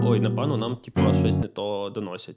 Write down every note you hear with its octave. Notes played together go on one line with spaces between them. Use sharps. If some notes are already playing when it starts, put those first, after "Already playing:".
Already playing: A#2 G3 B3
F#2 D3 F#3 A#3 C#4